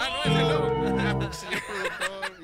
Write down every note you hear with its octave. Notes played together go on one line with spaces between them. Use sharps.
C2 D#3 A4 A#4 F#5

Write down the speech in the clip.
Ah, no, ese no. Ah, señor productor.